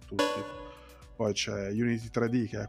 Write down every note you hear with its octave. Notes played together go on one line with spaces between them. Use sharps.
D4 B4 C#5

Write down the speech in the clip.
tutti. Poi c'è Unity 3D che è